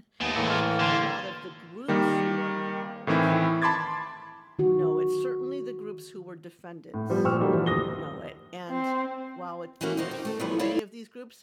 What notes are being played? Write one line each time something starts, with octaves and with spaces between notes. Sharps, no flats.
D#2 G#3 A3 B3 D7
A2 E3 A#3 A5 E6 C#7
C#6 F6 A6
D3 C6 G#6 C7
D#3 G3 A#3
A2 D#3 E3 C4 E4
A5 B5 C6 D6 G#6 A6
D#3 F#4
A2
F3 G3 B3
A#2 F3 G5 C#6 E6 F6
D#3 F#3 G3 A3 A#3
E3 F3
D2 G4 D#6 A#6 G7
C4
E3 A3 A#3 C#4 F#4
D#2 D#3 D#4 C5
G4
A3 A4
C#3 E3 F3 G3 B3
E4 C#5 D5 F5